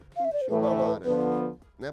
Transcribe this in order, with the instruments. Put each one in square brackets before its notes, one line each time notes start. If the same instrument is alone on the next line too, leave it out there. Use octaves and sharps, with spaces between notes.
[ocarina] F5
E5
D5
C5
[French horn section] A2 E3 A3 [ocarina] B4
[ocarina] D5
C5
C5
B4
[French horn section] D3 F3 B3 [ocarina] B4